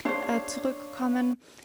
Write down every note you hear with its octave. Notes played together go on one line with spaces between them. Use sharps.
D4 C5 C#5 F5